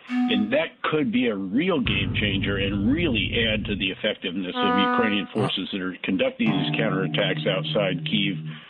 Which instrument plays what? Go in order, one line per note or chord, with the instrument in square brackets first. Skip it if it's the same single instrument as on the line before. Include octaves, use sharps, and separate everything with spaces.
[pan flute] B3
[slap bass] E1 A1 G2 D3
[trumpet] B3
[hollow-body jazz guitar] D#2 D3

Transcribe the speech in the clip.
And that could be a real game changer and really add to the effectiveness of Ukrainian forces that are conducting these counterattacks outside Kiev,